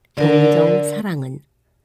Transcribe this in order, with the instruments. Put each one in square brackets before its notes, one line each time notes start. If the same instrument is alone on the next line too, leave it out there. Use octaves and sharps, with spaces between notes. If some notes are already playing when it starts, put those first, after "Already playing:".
[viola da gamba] D3 [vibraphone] A#4 D5